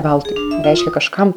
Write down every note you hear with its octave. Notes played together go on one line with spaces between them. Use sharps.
G#4
D4
E5
F4
D#6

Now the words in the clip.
veltui. Reiškia, kažkam